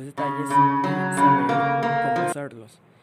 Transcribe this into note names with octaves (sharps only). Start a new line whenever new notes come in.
C#3
C#3
F#3
C#3
A#3
A#3
F3